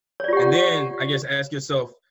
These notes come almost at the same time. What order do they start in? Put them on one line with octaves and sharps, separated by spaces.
C#5 D5 F4 G4 F#5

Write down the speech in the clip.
And then I guess ask yourself